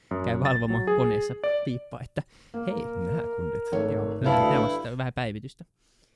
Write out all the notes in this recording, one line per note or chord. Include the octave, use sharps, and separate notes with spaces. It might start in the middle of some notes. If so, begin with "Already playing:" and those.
F#2
A6
F#3
G#4
D5
A#3
A#4
G#1 A3 C#5
D2 G2 E4 A4 F5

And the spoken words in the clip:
käy valvomo koneessa piippa, että hei. Nämä kundit. Joo, Joo. nämä, nämä voisivat vähän päivitystä.